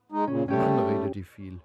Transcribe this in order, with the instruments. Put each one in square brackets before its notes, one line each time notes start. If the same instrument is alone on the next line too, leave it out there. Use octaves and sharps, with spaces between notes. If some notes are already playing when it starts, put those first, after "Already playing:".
[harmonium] G#3 D#4
[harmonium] A#2 C#3 [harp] C#4
[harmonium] G3 A3 [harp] C#4 G4 C#5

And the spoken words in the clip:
Mann, redet die viel.